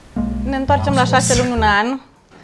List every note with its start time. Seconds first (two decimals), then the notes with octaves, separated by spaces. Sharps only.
0.16 B1 F2 G#3 A#3
0.68 F#2
0.89 A#2 F3 G#3
1.57 D#2